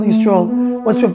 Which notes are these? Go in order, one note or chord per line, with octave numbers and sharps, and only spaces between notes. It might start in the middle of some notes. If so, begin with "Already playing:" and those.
Already playing: A3
B3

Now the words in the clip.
Yisrael. What's from